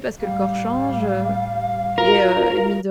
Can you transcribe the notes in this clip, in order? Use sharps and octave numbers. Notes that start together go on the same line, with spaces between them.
A2 G3 F5
F4 F#4 A#4 A#5